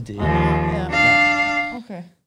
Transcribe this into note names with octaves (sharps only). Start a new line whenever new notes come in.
D#2 F3
D4 F5